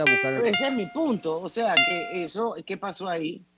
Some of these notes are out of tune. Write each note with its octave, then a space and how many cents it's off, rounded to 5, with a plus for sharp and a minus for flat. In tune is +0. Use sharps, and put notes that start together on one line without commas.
G4 +5
F5 +15
F5 -10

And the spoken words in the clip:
a buscar el Ese es mi punto. O sea, que eso, ¿qué pasó ahí?